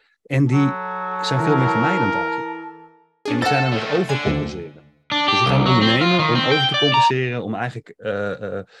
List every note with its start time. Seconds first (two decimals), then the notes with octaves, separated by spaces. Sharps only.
0.53 F#3 A4
1.39 E3 A#4
3.25 C#4 D4 G#4
3.42 A4 C5 F#5 F#6 A6 A#6
3.72 D#3 A3 C#5
4.09 D3 G#5
4.25 D2
5.12 D4
5.28 G4
5.46 C2
5.66 F#3
5.81 C4
6.01 F4
6.19 D#3
6.35 C4
6.52 G5
6.74 D5
6.94 A#5